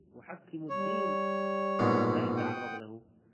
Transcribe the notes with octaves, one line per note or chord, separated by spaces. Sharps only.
G3 C#5
A#1 G#2 B2
F#5 G5 D#6